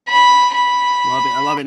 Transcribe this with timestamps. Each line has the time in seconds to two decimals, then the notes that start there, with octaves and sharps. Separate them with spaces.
0.09 B5
0.54 B5